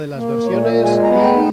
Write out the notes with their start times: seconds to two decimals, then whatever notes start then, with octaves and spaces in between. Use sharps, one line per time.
0.15 A#3
0.45 A#2 C#5
0.64 E5
0.75 G#3
0.85 G#5
1.03 B3 A#5
1.23 G5
1.33 D#4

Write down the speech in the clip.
de las versiones y